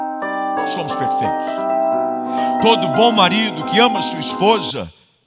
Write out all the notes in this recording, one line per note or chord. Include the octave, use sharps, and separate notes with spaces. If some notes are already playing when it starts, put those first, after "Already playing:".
Already playing: C4 D#4
G3 D5
D3 C#5
C4 D5
D#4 D#5
E5
G3
E5
B2
C4
D#5
D#4 E5
G#3 F5
B2
C4
D#4
G#3